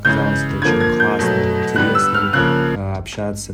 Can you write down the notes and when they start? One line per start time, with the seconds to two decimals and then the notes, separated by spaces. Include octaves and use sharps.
0.05 C#3 E3 G#3 G6
0.62 D3 F3 A#3 G#6
0.81 G#6
1.00 G6
1.19 B2 F#3 A3
1.76 D3 G3 B3 F#6
1.95 E6
2.14 F6
2.33 C#3 F3 A#3 F#6